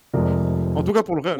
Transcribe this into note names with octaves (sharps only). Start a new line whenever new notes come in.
F1 F2 C3 F3 G#3 A#4 D5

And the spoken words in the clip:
En tout cas pour le Real.